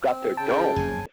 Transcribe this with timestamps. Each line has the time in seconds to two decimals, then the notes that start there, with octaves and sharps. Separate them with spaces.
0.08 C4
0.37 C#3 G5 A5
0.76 F#1 F2 C3 G#5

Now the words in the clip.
got their dome.